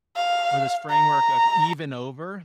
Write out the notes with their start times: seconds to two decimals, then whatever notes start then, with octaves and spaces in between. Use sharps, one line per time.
0.16 F5
0.91 A#5